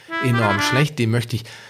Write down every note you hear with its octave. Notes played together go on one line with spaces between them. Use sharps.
E4
G4
F4
E4
D4